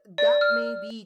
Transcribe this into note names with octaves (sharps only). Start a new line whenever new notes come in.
D5
F6